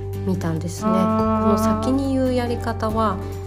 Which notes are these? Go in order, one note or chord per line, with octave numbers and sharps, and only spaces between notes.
A3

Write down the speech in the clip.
みたんですね。この先に言うやり方は